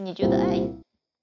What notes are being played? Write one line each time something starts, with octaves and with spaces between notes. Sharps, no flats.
C2 A#2 G3 C4